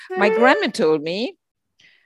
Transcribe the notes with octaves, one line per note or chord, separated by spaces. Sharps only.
F#4
A4
D5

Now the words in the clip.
My grandma told me,